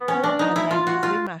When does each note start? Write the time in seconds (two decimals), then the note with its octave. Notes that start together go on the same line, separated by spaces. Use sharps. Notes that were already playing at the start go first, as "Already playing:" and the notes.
Already playing: B3
0.08 C#4
0.23 D4
0.39 D#4
0.56 E4
0.71 F4
0.87 F#4
1.03 F4